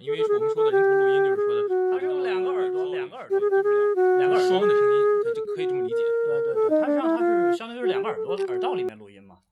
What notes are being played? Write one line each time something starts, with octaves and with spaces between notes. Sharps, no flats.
A4
A4
G#4
A4
A4
G4
G#4
F#4
F#4
G4
G#4
G4
G#4
F#4
G#4
A#4
A4
G#4
F#4
A#4
A4
D#4
D4
E4
F4
F#4
G4
A4
A4
G#4
G4
F#4